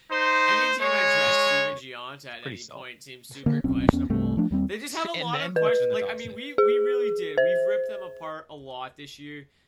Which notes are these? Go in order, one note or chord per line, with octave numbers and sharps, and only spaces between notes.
D#4 C5 C6
G#3 C#5
D3 A#3
D1 B1 C4 C#4
E2 B3 C#4
C2 G2 C3 A3
F3 A3 D4
D#2 G3 C4
B4
G#4
C5